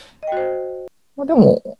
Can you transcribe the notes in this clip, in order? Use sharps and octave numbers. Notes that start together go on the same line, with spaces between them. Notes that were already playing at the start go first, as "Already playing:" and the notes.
F#4 C5 D#5 G5